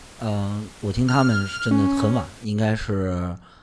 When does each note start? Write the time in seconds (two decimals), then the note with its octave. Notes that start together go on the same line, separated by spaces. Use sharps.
1.09 F6
1.71 C#4